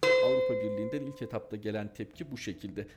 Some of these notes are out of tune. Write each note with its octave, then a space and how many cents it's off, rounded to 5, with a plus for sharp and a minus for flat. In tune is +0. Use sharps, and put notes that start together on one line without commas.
C5 -30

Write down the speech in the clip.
Avrupa Birliği'nden ilk etapta gelen tepki bu şekilde.